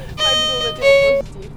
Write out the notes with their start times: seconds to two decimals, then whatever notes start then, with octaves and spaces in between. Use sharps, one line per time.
0.18 D#5
0.82 C#5